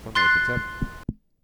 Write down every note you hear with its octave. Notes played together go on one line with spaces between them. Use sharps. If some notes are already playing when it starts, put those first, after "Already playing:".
C6 F#6 A6 C7